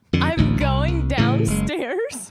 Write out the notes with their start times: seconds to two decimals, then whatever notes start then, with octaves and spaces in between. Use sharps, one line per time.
0.13 F2 D3
0.37 A1 D2 A2
0.60 C2
0.88 C2
1.18 A2 C#3 E3
1.47 F#1 G#3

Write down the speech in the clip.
I'm going downstairs.